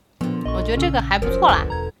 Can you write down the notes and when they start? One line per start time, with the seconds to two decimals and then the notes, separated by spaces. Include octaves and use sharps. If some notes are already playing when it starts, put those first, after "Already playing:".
0.21 A#2 D3 F3 B3
0.45 A#1 D#5 C#6
0.77 C#3 C#4 E6
1.22 F1 F3 F#3 C#4 A#4
1.49 F1 C#2 D3 B3
1.70 E1 A#5 G#6